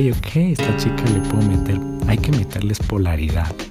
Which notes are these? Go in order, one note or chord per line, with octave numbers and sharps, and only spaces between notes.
C#3 G3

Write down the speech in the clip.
ok, esta chica le puedo meter, hay que meterles polaridad.